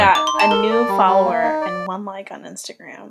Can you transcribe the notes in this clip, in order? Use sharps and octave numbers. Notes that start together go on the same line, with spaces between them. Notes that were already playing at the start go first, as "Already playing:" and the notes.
D#4 D6
C6
D#4
A5
A4 A#4
D5
G3
G3
A#3
D#4
D5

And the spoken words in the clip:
got a new follower and one like on Instagram.